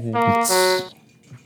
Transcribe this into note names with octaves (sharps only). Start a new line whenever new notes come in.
A#3
F#3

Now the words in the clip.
It's